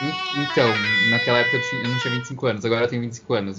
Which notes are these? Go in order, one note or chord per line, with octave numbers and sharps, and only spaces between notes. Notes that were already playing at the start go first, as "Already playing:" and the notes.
Already playing: F#4
E4
F#4
G#4
A#4
B4
B4
A#4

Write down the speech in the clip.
Então, naquela época eu, tinha, eu não tinha 25 anos, agora eu tenho 25 anos,